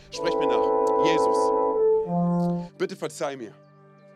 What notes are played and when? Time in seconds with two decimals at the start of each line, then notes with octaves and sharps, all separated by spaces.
0.17 C4 C#4 E4 A4 B4
1.74 A4
2.06 F3